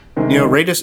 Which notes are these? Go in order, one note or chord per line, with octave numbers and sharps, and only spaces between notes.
C3 D#3 G#3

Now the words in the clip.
You know, rate us.